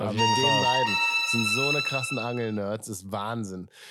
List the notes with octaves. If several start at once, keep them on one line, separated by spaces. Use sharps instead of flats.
A#5
E6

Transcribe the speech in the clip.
Aber mit Fall. den beiden sind so eine krassen Angelnerds, ist Wahnsinn.